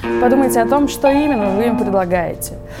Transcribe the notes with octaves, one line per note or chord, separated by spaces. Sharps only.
A#2
G#5
B2